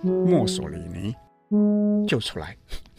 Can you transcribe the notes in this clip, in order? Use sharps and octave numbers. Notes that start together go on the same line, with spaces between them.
F#3
G#3